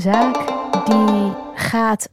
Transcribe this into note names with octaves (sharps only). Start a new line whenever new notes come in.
F4
D4
D4
C4
D4
C4
D4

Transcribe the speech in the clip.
zaak die gaat